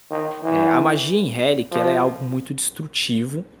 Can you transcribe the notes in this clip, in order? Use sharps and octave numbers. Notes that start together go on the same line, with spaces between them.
D#3
E3
F3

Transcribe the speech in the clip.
É, a magia em Relic, ela é algo muito destrutivo,